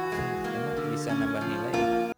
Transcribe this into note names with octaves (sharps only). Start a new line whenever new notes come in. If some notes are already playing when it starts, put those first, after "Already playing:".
Already playing: E3 F#4
G#3
A#3
D3
C#4
F3
A#3 F4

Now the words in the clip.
Hmm, Emang bisa nambah nilai ya?